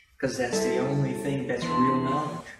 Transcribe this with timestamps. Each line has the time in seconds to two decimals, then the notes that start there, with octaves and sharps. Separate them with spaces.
0.53 G3 E4 A4 E5
1.62 E3 B3 D4 C6